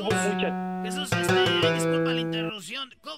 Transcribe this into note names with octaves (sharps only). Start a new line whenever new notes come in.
F#3
F3
F#3
F3
E3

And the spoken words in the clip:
Hubo mucha... Jesús, este, ay, disculpa la interrupción.